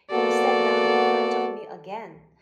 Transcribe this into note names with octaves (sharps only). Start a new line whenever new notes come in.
A#3 B3 F#4 A4 D5